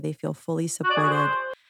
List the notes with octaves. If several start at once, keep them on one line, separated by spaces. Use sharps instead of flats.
F#4
D5
G#4
F#4
C5